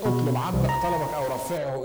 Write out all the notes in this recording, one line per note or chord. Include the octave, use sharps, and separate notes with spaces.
B2
C2
A#5